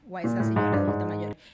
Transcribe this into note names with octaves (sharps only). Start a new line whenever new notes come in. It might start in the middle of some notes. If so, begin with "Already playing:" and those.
A#2
A2
G#2
G2
G#2